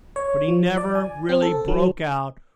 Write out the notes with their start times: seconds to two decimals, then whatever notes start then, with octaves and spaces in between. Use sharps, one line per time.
0.16 C#5
0.48 F3
0.77 D5
0.95 G#5
1.29 C4
1.42 A4
1.68 F#3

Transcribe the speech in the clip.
but he never really broke out